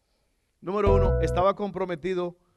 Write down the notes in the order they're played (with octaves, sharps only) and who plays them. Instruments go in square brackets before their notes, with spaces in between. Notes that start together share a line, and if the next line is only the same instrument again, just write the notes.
[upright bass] F1 [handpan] B4 E5
[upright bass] B1 B3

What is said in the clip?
Número uno, estaba comprometido